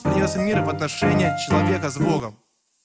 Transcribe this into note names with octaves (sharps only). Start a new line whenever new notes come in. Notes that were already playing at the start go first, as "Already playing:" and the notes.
F2 D#3 G3 D5
D#5
D#5
G2 D#3 G3 F5
G2 D3 F3 F5
D#5
F5
G2 F3
D#3 G3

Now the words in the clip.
принес мир в отношения человека с Богом